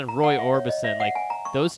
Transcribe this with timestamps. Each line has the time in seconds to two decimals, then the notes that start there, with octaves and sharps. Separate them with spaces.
0.08 A#5
0.24 F#5
0.39 E5
0.54 C#5
0.69 D#5
0.84 E5
1.00 F#5
1.15 G#5
1.30 A#5
1.45 C#6